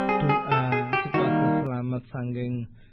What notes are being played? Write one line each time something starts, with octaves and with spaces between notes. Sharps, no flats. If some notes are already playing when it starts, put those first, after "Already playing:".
Already playing: G3 C4
G#4
G#4
A4
G#4
G4
D#3 G3 A#3 F#4